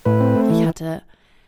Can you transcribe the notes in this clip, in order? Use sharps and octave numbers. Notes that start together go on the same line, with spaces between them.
A2 B4
C4
A3
E3